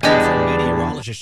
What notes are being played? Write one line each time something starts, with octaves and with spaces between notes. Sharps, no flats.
E2 G3 G#3 B3 D4 G4 D#5 G#5